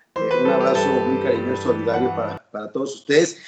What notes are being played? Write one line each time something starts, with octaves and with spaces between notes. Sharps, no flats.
E3 C5
B4
G3 A4
G4
G2 A4
G2
G2
E3
E3 F#5